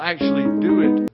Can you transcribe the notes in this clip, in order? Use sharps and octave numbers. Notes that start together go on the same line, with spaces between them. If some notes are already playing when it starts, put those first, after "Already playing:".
G#3 C#4
D#4
G#3
D#4
B3